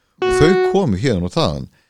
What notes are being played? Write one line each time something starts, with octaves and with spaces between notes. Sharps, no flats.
F#4